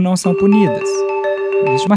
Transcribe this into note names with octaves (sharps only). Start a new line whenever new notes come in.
G4
G4
A5
D5
G4
G4
A5
D5
G4
G4
A5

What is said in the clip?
não são punidas. Existe uma